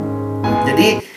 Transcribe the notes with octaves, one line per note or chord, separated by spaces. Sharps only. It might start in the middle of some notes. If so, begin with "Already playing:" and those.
Already playing: G#2 D#3 G#3 C#4
A2 G#3 B3 G#5